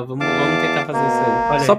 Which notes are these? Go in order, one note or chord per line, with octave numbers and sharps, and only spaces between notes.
E2 F5 A5 D6
B2 A#3